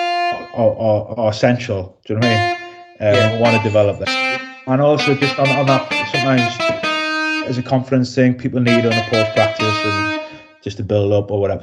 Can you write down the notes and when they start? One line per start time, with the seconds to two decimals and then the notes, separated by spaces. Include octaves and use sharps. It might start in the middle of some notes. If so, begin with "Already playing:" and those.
Already playing: F4
2.22 F4
3.14 E4
3.46 D4
4.07 C4
5.00 B3
5.22 C4
5.45 D4
5.68 D#4
5.92 D4
6.14 F4
6.38 F4
6.60 E4
6.84 D#4
8.67 E4
8.91 F4
9.13 E4
9.37 E4
9.60 D#4